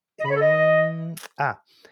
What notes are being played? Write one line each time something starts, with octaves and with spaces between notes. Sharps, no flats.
D#5
B5
C#5
A4
D#5